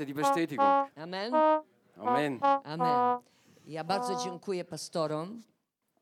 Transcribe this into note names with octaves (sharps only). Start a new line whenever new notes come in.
C#4
C#4
D#4
B3
C#4
B3
B3